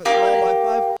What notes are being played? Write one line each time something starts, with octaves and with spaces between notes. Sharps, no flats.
A#3 G4